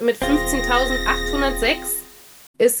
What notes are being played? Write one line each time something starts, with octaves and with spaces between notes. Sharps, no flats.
D#1 C4 F4 G#4 A#6